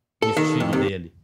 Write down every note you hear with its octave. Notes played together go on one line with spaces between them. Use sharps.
A4
D#3
F2
C3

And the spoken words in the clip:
o estilo dele.